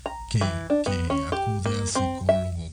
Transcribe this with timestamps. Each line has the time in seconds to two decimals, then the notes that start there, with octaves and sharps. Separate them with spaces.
0.06 A#5
0.41 E3
0.70 D4
0.86 B3
1.10 C#4
1.32 G4
1.66 A#3
1.95 C4
2.29 E5